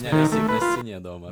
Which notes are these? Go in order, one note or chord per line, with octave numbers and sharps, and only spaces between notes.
D#3
A3
B4
F4